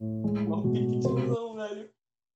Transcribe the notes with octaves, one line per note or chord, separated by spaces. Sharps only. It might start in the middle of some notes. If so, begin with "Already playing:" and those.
Already playing: A2
G#3
B2
C3 C5